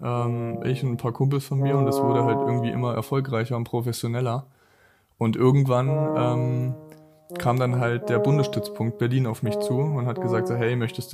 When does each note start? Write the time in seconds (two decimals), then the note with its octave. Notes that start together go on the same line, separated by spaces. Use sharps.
0.16 A#2
1.59 C#3
5.87 D#3
7.30 F3
7.66 F#3
8.02 G#3
9.44 G#3
10.16 F#3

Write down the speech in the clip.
Ähm, ich und ein paar Kumpels von mir und das wurde halt irgendwie immer erfolgreicher und professioneller. Und irgendwann ähm, kam dann halt der Bundesstützpunkt Berlin auf mich zu und hat gesagt, so, hey, möchtest